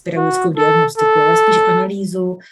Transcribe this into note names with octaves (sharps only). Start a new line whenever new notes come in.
F#4
A4
A4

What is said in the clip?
pedagogickou diagnostiku, ale spíš analýzu